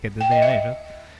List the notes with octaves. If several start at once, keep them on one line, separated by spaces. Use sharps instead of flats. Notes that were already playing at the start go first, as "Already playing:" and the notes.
G5
D#5
E5